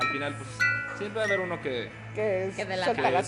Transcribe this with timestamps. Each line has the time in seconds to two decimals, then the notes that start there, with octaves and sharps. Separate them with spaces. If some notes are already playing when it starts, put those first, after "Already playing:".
0.01 E6 A#6 D7 D#7
0.60 F6 F#6 B6 D7 E7
1.24 A#6 B6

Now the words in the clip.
Al final, pues, siempre va a haber uno que, Que es Que de la suelta que la es,